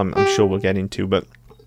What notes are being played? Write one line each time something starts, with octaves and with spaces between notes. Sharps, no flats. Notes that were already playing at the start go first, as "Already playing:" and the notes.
G4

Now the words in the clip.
I'm, I'm sure we'll get into, but